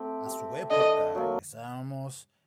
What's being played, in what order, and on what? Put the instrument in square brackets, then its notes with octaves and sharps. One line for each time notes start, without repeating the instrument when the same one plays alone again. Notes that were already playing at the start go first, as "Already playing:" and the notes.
Already playing: [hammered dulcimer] A3 C4 G4
C4 G4
[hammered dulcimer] D3 [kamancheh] D#5
[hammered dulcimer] F#3 A#3